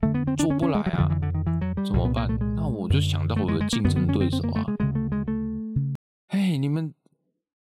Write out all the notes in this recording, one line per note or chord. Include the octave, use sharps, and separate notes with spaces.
F2 D3 A3
B3
C4
D4
C#4
C#4
G#3
F#3
E3
F2 D3 F3
E3
D3
D#3
E3
F#3
G3
C2 A#2
B3
A#3
A3
G#3
F#2 D3
A3
G#3
G#3
A#3
F#2 D3 B3
B3
C#4
C4
C4
A#3
A3
G#3
D2 C#3 G#3
A3
G#3
A3
C#3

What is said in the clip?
做不来啊。怎么办？那我就想到我的竞争对手啊！嘿，你们，